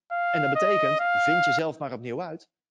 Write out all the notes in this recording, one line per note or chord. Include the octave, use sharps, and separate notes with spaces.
F5
D#5
F5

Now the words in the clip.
En dat betekent, vind jezelf maar opnieuw uit.